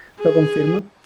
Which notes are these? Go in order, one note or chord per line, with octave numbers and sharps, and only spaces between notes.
G#4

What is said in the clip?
lo confirma.